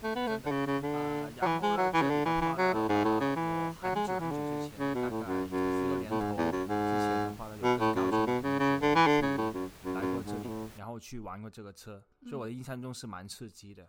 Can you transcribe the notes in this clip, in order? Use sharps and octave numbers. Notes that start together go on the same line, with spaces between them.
A3
B3
A3
D3
C#3
C#3
D3
F#3
E3
G#3
F#3
E3
C#3
D3
E3
E3
F#3
A2
G#2
A2
C#3
E3
F#3
G#3
F#3
E3
D3
C#3
B2
A2
F#2
F#2
A2
G#2
E2
F#2
G#2
B2
A2
F#2
A2
B2
C#3
C#3
D3
E3
D3
C#3
A2
F#2
F#2
F#2
G#2
B2
A2